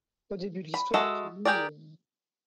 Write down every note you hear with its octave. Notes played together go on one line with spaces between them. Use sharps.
B5
G#3 F#4 A4 D#5 E5
G4 G#4 A#4 D5